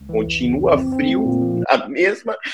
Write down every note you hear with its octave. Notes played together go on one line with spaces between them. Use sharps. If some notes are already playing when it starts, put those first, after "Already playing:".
Already playing: C#2
E3
F2
C#3
F2
C4
C4
A3
A#2
F3